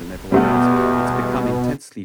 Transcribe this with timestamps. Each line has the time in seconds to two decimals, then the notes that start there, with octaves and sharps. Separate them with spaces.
0.32 E2 B2 G3 A3 B3